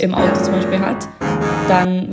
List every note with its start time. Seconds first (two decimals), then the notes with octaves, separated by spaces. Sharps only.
0.17 G#1 F#2 A#2 F3 G#3 C#4
1.21 F1 D#2 G#2 C#3 G#3
1.41 G#2